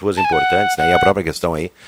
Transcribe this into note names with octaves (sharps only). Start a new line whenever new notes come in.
A5
G#5
F#5
F#5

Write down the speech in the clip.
ruas importantes, né? E a própria questão aí